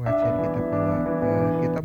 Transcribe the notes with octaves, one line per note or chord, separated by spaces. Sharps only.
D4 E5
B3
E3
E3
D4
B3
E3
E3
D4
B3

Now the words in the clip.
ngajari kita bahwa uh, kita